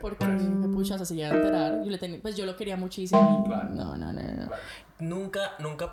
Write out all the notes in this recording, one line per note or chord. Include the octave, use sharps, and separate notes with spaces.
G3
D#4 A#4 E5
G3 G#3 A#4 E5 G5 C6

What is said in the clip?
por porque fue pucha, se llegaba a enterar. Yo le tenía, pues yo lo quería muchísimo y Claro. no, no, no, no. Claro. Nunca, nunca